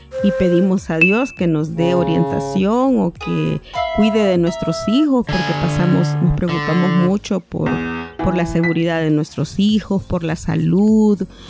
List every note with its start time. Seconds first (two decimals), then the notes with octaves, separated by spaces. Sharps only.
0.13 C5
1.01 E7
1.76 C#3
3.21 G#4 B4
3.74 E5 F5 B5
4.47 E5 A#5
5.29 D3 G#5
6.49 D3
7.66 E2
8.19 E3
8.64 B6